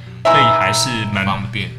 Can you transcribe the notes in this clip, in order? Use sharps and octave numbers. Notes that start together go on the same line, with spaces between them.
E3 G#3 D#4 E5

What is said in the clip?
所以还是蛮方便。